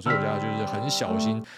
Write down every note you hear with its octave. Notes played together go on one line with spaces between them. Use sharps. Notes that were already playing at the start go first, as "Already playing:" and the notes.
D3 G3 C4 E6 F6 B6
A3